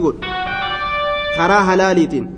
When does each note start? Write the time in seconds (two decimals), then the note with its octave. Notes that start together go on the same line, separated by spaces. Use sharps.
0.23 F#4
0.47 G5
0.62 D5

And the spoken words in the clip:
godhu karaa halaaliitiin